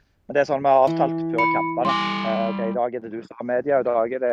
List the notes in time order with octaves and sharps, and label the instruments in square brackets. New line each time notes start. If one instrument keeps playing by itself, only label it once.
[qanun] E3
[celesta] B5 C#7
[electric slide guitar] G3 G#5 [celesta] C6 D6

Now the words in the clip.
Men det er sånn vi har avtalt før kampene. Uh, ok, I dag er det du som har media, og i dag er det